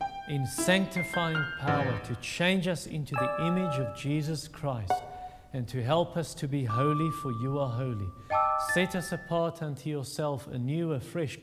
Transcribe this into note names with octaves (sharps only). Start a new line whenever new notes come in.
G5
E4
C7
G6
F6
A1
D5 G#5 E6
F#5
D6
D#5 G5 A5 D6 E6
A6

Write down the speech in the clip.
in sanctifying power to change us into the image of Jesus Christ and to help us to be holy, for you are holy. Set us apart unto yourself anew, afresh.